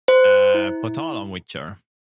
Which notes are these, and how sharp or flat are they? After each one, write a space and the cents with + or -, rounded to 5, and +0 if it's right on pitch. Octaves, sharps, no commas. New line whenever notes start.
C5 -25
E4 -20